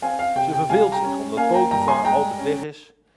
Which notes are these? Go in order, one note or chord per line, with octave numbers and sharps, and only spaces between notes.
C4 F5 G#5
F5
C3 G5
G5
G3 F5 G#5
G5 A#5
C#4
A#3 F5 G#5
G5 A#5
G2 G5 A#5
A#5
G#5 C6
G#3 G5 A#5
C#4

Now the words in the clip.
Ze verveelt zich omdat Potifar altijd weg is